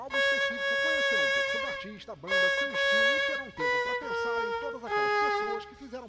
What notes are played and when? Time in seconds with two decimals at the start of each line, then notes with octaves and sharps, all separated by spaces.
0.12 C#5
0.55 C#5
2.29 C#5
2.72 C#5
3.59 B4
4.03 A#4
4.90 G#4